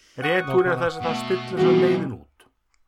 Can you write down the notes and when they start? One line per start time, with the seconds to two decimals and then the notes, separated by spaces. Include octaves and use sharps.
0.22 F#5 C#6 D#6
1.02 B2 A3
1.57 B2 E3 F#3 G3 C4 F#4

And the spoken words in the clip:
Rettúr er þess að það stillir svo leiðin út.